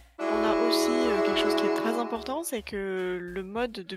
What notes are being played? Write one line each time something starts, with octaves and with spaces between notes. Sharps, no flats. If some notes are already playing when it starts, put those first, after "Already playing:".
G#3 D4 E4 F#4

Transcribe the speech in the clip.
On a aussi euh, quelque chose qui est très important, c'est que le mode de